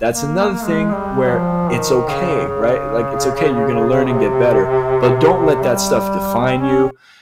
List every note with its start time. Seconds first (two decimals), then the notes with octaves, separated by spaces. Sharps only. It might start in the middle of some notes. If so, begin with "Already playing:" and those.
0.12 A#3
0.39 A#3
0.53 A#3
0.64 G#3
0.91 G3
1.30 F3
1.70 D#3
2.09 C#3
2.48 C#3
4.06 C3
5.62 G3
6.40 C4
6.60 C#4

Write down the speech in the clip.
That's another thing where it's okay, right? Like it's okay, you're going to learn and get better, but don't let that stuff define you.